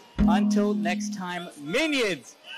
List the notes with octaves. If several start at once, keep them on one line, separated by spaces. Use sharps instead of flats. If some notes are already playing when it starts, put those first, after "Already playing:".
G#3 B3